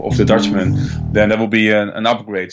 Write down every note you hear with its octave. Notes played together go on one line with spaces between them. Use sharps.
D#2 B2
G#3 D4
G2 B2 D3
D#1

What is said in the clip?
of the Dutchman, then that will be an, an upgrade.